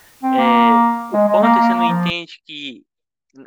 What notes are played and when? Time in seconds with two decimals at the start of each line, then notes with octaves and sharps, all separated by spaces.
0.23 C4
0.38 A#3
1.13 G#3
1.28 G#3
1.43 A#3
1.58 A#3
1.73 A#3
1.88 F3